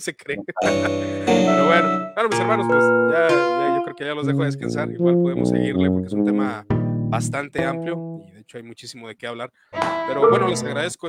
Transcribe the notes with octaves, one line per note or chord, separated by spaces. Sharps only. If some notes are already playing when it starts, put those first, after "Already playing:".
G2 E3 C#5
C2 D3 F#3 A#3
E5
A#2
B4 F6
F4
C#3
A#1
F3
B1
F#2
G#2
A#1 A#2 D#3 G3
E3
E4
B2 A3 A4 A#4 D6